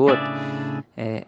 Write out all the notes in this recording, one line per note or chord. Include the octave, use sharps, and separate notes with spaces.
A2 C#3 D4 G#4 D5 E5